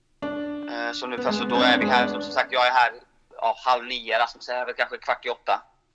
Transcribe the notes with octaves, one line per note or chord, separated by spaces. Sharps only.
D4
B3
G#3
B3
B3
C4
D4
B3
G#3
B3
D4